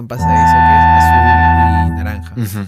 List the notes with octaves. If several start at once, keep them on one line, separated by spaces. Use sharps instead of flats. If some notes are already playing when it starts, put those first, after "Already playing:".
E2 F#5 A5